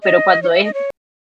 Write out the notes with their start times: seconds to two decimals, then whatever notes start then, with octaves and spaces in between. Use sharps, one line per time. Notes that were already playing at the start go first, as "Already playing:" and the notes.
0.03 D#5
0.42 C#5
0.50 D#5
0.53 E5
0.64 D#5
0.74 C#5